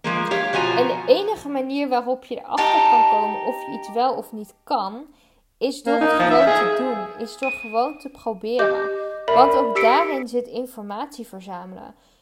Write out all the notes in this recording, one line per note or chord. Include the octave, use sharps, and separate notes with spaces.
F3 G#3 A#3
G4 C#5 F5
B2 F3 F#4 G#5 A#5
D#4 G4 A5 D6
A#3
D#4
F3
E5
G#4
D#7
G4 D#5 D6 G6
A#4 D5 E5 B5
G4 E6 B6 C#7 D7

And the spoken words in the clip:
En de enige manier waarop je erachter kan komen of je iets wel of niet kan, is door het gewoon te doen, is door gewoon te proberen. Want ook daarin zit informatie verzamelen.